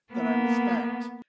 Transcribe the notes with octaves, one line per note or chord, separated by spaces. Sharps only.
A#3 B3